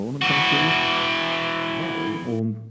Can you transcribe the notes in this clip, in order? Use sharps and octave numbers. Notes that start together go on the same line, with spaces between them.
E3 F#4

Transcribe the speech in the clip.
auch nicht sehen Aha, ja, ja. können.